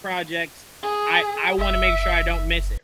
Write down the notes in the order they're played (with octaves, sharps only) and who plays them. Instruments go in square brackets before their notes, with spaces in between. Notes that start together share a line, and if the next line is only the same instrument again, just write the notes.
[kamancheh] G#4
[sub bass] F#1 [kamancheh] E5